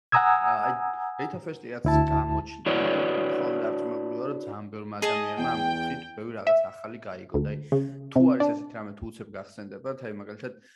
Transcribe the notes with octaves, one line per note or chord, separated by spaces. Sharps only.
F#5 G#5 A#5 D#6 E6 G#6
D2 E4 A5
D4 E4 F#4 B4 C#5 D5
G#4 D#5 G#5 A5
E2 G5
E5
D2
C#3
C3
D4